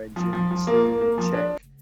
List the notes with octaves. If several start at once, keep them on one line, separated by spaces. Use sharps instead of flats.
F3
F3
F3
A#3
A#3
A#3
F3
D4